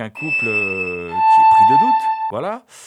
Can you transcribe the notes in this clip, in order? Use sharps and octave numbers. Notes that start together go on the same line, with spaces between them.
E7
A5